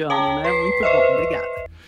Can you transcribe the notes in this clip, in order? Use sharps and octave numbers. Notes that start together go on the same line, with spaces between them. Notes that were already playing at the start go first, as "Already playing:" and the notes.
C#5 G5 A5 A#5
B4 B6 C7
B4 C5 D#5 E5